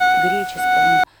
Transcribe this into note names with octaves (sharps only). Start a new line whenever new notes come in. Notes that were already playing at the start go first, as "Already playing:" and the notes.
Already playing: F#5
F#5